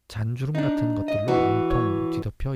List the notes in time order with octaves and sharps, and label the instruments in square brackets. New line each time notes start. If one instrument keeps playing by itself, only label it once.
[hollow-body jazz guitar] D4 D#4
D#5
[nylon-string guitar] E3 F#4
[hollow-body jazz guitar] C#5